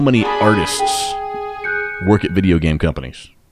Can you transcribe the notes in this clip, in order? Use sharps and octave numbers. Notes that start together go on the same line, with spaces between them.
D4 G#4 B5
G#4 G5
F#6 G6 C#7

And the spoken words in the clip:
many artists work at video game companies?